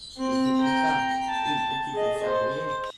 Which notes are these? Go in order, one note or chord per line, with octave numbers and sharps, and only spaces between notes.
C4
G5 A#5
A5
G#4 D#5
C5